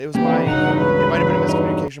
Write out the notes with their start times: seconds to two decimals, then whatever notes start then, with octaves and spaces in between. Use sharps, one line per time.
0.15 F2 E3 A#3 C#4 G4
0.46 E2 G2 C#3 F#3 D#4 F#5 A#5
0.78 C#2 C#3 B4
1.49 D#4